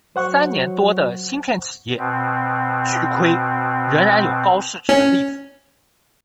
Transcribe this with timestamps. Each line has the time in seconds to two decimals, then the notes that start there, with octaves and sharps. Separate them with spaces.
0.16 F#3 C5 F#5 C#6
1.98 B2 C4
4.89 C#4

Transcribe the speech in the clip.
三年多的芯片企业。巨亏仍然有高市值的例子，